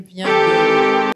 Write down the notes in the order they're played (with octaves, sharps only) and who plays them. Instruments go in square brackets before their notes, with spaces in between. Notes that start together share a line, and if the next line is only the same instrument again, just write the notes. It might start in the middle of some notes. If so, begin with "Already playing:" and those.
[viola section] D#3 G#3 C4 G4 A4